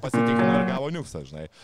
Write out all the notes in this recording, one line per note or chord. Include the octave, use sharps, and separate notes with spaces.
A#2
F#3